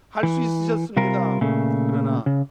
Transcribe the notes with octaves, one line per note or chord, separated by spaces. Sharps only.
E3
C3 G3 F4 A#4
A#2 C#3 A3
C#3